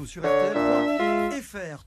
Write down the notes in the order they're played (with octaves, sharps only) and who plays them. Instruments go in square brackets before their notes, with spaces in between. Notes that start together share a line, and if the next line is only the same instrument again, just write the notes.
[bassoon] D3 [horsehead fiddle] C#5
[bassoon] A#2 [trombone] D4 [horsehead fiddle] E5
[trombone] G#3 [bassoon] F4